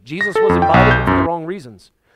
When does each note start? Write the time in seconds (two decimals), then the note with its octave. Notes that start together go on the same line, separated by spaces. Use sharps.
0.21 A#6
0.35 A4
0.49 F2
0.62 G5
0.74 B1
0.91 G6
1.07 F#2